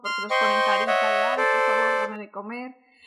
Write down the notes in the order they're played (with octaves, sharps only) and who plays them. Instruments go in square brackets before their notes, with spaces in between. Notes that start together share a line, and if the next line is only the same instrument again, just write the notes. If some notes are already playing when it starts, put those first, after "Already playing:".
[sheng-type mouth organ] C6 F6
C5 D#5 G5 C6 C#6
C#5 D#5 E5 F#5
A4 C5 D5